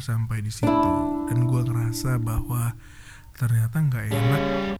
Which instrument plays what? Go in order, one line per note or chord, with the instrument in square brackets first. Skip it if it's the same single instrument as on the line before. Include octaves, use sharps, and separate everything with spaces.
[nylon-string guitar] D4 E4
[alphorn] C#3 [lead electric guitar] G3 C#5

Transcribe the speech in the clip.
sampai di situ. Dan gue ngerasa bahwa ternyata nggak enak